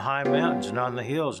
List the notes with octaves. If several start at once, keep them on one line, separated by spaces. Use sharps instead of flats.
B3 C#4 F4 G4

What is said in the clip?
high mountains and on the hills